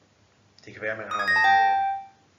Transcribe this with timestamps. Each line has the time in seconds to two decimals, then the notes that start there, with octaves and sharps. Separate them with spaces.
1.11 D#6
1.19 G#6
1.28 A#6
1.36 A5
1.44 G5